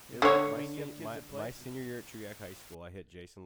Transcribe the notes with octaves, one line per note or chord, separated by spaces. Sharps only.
D3 C#5